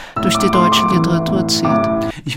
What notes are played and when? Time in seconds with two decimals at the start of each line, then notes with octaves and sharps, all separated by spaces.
0.16 A2 E6
0.35 D6
0.53 A3 C6
0.72 D6
0.91 E3
1.28 A2
1.65 A2 D6